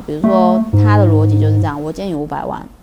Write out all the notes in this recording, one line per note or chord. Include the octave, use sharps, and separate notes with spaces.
A3
G#2